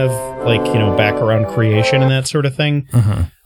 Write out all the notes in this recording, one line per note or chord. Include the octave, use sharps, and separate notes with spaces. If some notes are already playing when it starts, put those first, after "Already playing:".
Already playing: C3 C5
B2 D3 C5
D5
D5
E3 G3
A3 C4 C5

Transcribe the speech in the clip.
of like you know back around creation and that sort of thing.